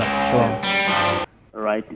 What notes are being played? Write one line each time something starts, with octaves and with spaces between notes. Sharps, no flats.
C#2
G3
G2 F3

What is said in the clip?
abstract sure. sense right?